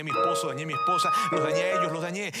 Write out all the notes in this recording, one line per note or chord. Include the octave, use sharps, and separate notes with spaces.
D#6
E4 A#4 C#5 E6
D#6
D#6
D#6
C#6
D#4 A#4 C#5 D#5
C#5
D#5